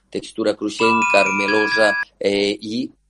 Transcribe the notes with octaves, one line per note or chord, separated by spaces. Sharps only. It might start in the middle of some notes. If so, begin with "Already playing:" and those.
B5 D6 F6 E7
D#7
D7
G#6
G#6